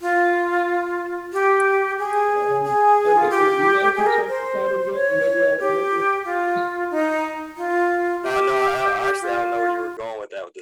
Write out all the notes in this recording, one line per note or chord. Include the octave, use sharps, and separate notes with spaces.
F4
G4
G#4
G#4
F4
G4
G#4
A#4
C5
C#5
G4
F4
D#4
F4
G4
F4